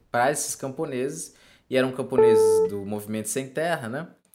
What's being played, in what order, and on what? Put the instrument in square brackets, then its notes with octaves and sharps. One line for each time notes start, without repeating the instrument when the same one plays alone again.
[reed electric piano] A4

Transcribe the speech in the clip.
para esses camponeses e eram camponeses do movimento sem terra, né?